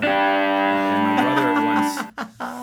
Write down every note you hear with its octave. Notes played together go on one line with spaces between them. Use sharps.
D4 G4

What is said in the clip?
Oh my god. And my brother once